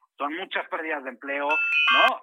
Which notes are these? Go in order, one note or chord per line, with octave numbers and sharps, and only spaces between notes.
F6 E7
D#7 F#7
C#6 D6 F6 G6 C7 G7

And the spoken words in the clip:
son muchas pérdidas de empleo, ¿no?